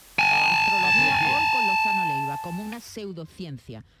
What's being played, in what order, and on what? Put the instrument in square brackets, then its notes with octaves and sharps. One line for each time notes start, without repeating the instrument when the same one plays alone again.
[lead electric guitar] G#5 A5